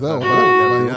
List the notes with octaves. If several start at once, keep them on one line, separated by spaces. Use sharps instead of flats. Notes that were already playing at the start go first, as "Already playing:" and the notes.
F#4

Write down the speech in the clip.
זהו, אבל- אני.